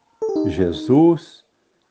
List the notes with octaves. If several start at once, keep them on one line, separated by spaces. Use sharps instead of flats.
A4
G4
D#4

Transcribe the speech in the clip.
Jesus